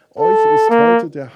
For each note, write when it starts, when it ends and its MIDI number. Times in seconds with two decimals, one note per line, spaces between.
0.20 0.68 69
0.70 0.99 58